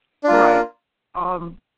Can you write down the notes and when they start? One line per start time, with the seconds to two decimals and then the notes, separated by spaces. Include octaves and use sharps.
0.24 D4
0.28 F4
0.32 A#3